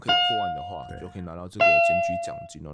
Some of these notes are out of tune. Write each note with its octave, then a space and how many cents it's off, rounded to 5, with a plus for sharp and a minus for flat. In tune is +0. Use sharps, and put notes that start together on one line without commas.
F5 +35
F5 -45